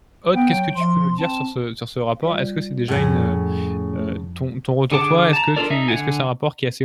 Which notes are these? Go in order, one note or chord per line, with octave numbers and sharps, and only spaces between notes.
B3 G5
F#3
F3 C6
C4 A5
G3 F4 D5
F2 A2 C#3 F3
D3 G#4 F#5 A5 D6
A5 A#5
D4 F4 A4 A#4 D5
D#4 E5
D3 F#5 G#5